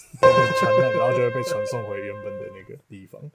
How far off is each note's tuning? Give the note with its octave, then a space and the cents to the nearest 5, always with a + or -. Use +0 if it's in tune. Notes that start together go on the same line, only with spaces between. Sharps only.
C5 +10